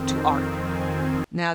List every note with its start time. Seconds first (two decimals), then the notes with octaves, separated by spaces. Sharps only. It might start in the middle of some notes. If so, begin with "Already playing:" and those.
Already playing: F2 D#3 C4
0.54 G#5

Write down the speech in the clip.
to art. Now,